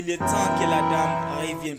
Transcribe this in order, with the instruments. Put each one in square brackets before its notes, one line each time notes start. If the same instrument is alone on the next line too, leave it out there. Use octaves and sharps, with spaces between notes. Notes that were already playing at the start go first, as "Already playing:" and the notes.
[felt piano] F#2 B2 [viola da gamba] E3 E4 [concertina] A#4 G5